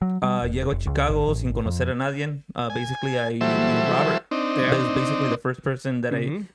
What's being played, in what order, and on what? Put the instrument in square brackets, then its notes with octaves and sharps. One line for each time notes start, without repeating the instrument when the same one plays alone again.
[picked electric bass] F#3
G3
E1
F1
C#2
G#1
A1
G#1
F2
[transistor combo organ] G#5
E3 F#3 G3 A4 C5 E5
C4 D4 D#4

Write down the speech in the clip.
uh, llego a Chicago sin conocer a nadie. Uh, basically, I knew Robert. Yeah. That was basically the first person that I Mhm.